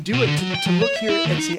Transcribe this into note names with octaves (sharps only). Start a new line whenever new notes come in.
B2
D3
F#3
G5
F3
C#5
E5
E4
D#2
D#4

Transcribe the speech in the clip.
do it, to, to look here and say,